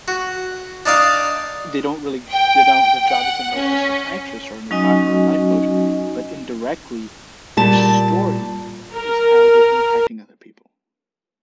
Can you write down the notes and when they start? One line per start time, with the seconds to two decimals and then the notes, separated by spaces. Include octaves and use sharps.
0.08 F#4
0.86 D4 D#4 D5 F5
2.31 G5
3.08 F#5
3.55 C#4
4.71 F#3 C#4 D#4 F#4 D#5 G#5
7.57 A#2 G3 A5
8.93 A#4